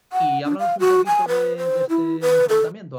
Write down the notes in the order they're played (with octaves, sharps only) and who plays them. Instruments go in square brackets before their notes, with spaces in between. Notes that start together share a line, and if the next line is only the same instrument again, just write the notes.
[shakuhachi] F#5
D4
F5
F#4
G#5
B4
C5
E4
B4
A4